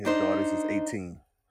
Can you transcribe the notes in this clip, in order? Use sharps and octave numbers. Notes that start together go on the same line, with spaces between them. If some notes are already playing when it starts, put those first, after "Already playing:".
D4 D#4 C5